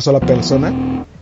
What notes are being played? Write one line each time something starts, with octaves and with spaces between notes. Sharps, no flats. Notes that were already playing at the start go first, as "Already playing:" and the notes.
D#2 C3 F3 B3
E1 C4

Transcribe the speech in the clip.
sola persona,